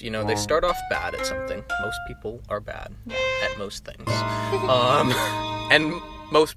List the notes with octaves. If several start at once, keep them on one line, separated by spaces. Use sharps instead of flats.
G#2
F#5
C6
C4
F5
C5
A2 G3 A3 D4 D#4 C6 D#6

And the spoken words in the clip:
you know they start off bad at something. Most people are bad Yeah. at most things. Um, and most